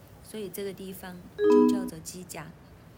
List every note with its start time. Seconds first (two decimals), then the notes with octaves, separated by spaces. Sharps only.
1.39 G#4
1.44 D#4
1.50 B3